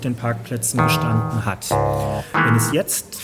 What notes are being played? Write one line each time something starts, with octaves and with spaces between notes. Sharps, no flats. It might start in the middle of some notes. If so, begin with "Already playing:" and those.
E2 D#3
C#2 G#2
D#3 E3 G#3 A#3 B3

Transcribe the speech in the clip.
den Parkplätzen gestanden hat. Wenn es jetzt